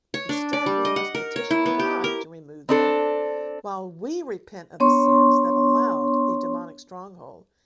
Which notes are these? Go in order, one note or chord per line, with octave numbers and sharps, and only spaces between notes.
C#5
D4
D5
G3
D#5
F#5
A#4
C#5
E4
B3
G4
A#4
C4 D4 A4
B3 D4 C#5 C6 C#6